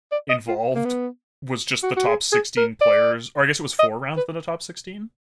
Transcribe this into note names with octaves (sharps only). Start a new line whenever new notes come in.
D5
D#5
F4
A#3
B3
F#4
F#4
G#4
G#4
A#4
D5
D#5
B4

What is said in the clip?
involved was just the top 16 players or i guess it was four rounds than a top 16